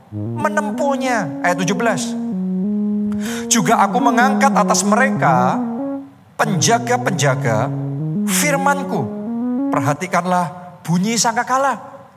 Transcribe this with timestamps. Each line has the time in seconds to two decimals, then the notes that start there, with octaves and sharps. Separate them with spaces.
0.11 G#2
0.26 A#2
0.42 G#3
0.74 B3
1.05 C#4
1.69 B3
2.00 A#3
2.32 F#3
2.64 G#3
3.27 A#3
3.57 B3
3.74 G#3
3.90 F#3
4.00 C#4
4.10 B3
4.21 G#3
4.53 F#3
4.80 F#3
4.84 G#3
5.16 C#3
5.27 E3
5.36 F#3
5.53 B3
5.63 A#3
5.78 C#4
6.42 D#3
6.67 C#3
6.73 B2
7.06 C#3
8.00 D#3
8.15 G#3
8.30 F#3
8.44 E3
8.58 F#3
8.95 G#3
9.27 A#3
9.42 B3
9.58 C#4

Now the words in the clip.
menempuhnya. Ayat 17. Juga aku mengangkat atas mereka penjaga-penjaga firmanku. Perhatikanlah bunyi sangkakala.